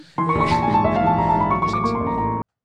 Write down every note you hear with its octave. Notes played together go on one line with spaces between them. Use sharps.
E3 C6
C#6
A#1
C#6
A#1 A5
G#2 G#5
A5
A#1 E5
F5
E3
A5
A#1 A#5
A5
G#2
B5
F#3 C#6
A2 C#6
D6
A#3 C#6
C6
A1
A#5
A2 A#5